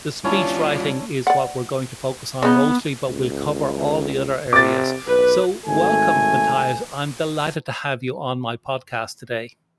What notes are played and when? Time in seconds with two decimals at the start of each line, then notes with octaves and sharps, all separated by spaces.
0.24 G3 C#4 D4 E4 F4
1.27 D5 F#5
2.43 C#3 B3 D#4
3.08 C#2
4.53 C3 D6 A6
5.07 B1 B4
5.66 G#1 A3 A4 G#5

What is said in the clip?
The speech writing is what we're going to focus on mostly, but we'll cover all the other areas. So, welcome, Matthias. I'm delighted to have you on my podcast today.